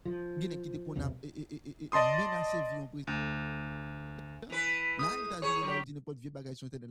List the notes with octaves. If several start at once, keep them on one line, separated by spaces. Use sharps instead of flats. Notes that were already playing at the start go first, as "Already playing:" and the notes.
F3
B1 E2 C3
D5 D#5 A5 C6 D#6
D2
E3 B4
G#3 D#6
E2 G#4 C#5 C#6
F#3 G4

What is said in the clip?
gen nèg qui te qu'on a menacé vie en président Là, États-Unis, là, où dit n'importe vieux bagage sur Internet.